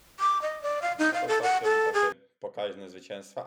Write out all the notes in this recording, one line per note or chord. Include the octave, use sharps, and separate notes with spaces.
D6
D#5
D5
F5
D#4
F5
A4
F#5
A4
G#4